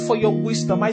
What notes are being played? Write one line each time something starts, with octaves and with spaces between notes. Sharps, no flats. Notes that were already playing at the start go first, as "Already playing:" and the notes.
Already playing: D#3 A#3 F4 D#5
D#3 A#3 F4
F3 A#3